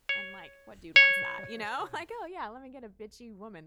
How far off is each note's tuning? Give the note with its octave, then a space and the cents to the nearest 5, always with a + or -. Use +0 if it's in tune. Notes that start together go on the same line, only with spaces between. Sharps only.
C#5 +0
C#5 -10